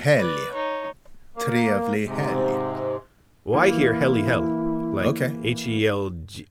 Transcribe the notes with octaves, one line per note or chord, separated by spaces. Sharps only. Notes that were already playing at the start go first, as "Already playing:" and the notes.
B4 D5
D#4 C#5
A#3
G#2 C3
E3 A#3 E4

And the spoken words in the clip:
trevlig helg. Trevlig helg. Well, I hear helly hell, like Okay. H E L G.